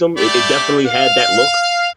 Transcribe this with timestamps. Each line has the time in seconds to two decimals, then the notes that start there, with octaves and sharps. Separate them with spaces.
0.16 A3 G4 D5 B5
0.85 F5